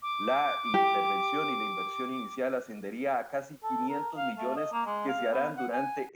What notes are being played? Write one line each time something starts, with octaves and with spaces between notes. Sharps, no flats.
D6
G4
A4
A#4
F5
A3
D#5
A#3
G#3
F5
B3
F#5
G#5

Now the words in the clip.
La intervención y la inversión inicial ascendería a casi 500 millones que se harán durante